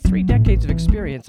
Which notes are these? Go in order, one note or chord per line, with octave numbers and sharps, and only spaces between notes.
F#3
A2
A1
E3
A3